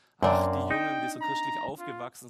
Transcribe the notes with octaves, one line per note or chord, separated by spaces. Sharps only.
F#2 A#3 C4 D4
D#4 G5
A#5
F4